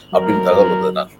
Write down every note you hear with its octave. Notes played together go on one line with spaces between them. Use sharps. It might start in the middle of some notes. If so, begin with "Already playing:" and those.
F2 F#3 A#4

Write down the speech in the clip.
அப்படின்னு தகவல் வந்ததுன்னா